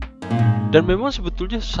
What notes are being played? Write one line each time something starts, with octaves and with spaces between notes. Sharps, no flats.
F#2
A#2
G#2